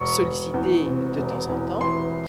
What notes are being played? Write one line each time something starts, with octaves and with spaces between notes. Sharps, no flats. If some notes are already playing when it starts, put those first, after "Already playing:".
Already playing: E1 C#6
E1
E2
C3
E1
E2
E3 C6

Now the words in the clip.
sollicitées de temps en temps.